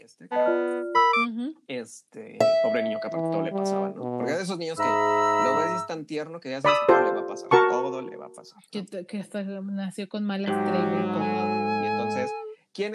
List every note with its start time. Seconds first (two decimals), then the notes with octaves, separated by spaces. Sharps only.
0.32 B3 D#5 A5
0.46 F4 D5 F6
0.95 A#4 B5 E6
1.13 D6
2.40 E5
3.12 E3
3.52 G3
4.00 B2
4.79 G#2 G#4 E5 A#5 B5 E6
6.65 D5 B5 D#6 E6
6.89 F4 G4 A4 C5
7.51 F#4 A#4 A5 C#6
10.48 G#2 F#3 G4
11.19 A4 G#5